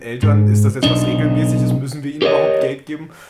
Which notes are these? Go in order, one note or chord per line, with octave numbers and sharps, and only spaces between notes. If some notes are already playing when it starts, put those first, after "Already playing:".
G#2
B1 F#2 D4 D#4
G4 A#4 C5 C#5 D#5